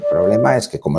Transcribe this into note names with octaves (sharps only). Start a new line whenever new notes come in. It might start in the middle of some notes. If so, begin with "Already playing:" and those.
D5